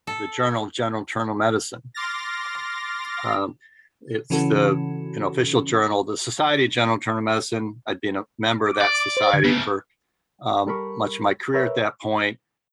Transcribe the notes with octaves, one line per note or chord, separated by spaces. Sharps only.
A4
C6 D6 F6 A6 A#6
C#3 E3 C#4 F#4 A4
D6
D5
C5
D3 G#6
D2 C#3 B3
G3 A4 A#4 B5 C#6
A#4 B4 C#5 E5